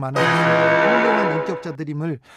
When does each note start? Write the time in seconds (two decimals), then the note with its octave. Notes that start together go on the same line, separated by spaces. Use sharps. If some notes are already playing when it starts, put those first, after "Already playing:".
0.16 C#2 E3 B4 D#5